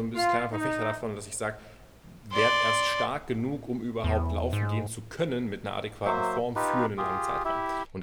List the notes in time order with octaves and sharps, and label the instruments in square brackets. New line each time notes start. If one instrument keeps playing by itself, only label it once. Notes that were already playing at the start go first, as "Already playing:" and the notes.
[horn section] F4
D#4
[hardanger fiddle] D5 C6
[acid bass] E2
G#2
[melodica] F#3 A#3 C5 E5
D#4 F4 G4 B4
F4 G4 G#4
E4 G4 E5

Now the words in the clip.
ein bisschen kleiner Verfechter davon, dass ich sage, werd erst stark genug, um überhaupt laufen gehen zu können mit einer adäquaten Form für einen langen Zeitraum. Und